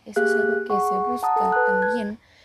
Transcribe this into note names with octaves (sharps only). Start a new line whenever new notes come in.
A#3 G4 G#4 F5 F#6
G#4 F#5 C#6
F#5 A5 A#5 D#6
A4
B4 A5 F#6
G#6